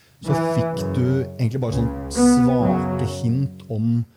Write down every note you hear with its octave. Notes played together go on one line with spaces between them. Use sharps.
E3
F#2 C#3
C#2 C#3
B3
F#2 C#3 F#3